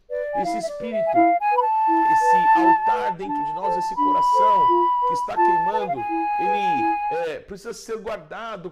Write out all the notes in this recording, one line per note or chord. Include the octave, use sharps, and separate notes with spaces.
B4 D5
G#5
E4 F5
E5
D5
B4
E5
G#5
E4 F5
G#5
B4
B5
A5
E4
B4
E4
B4
G#5
D4 A5
A4 C5 A5
D4 B5
A4 C5
F4
B4
F4 A5
B4 A5
G#5
F5
G#5
E4
G#4 B4
E4